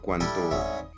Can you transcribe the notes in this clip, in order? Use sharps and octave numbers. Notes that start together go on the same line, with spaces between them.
G3 D4 E4 G4 A4
C2 G#2 C#5 E5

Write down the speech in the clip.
cuanto